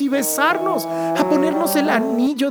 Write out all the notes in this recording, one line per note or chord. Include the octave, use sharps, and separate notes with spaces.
D#3
E3
E3
F#3
G3
A3